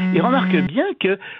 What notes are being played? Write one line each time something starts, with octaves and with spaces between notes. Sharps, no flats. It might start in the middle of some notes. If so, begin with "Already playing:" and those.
Already playing: F#3
F#3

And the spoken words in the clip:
Et remarque bien que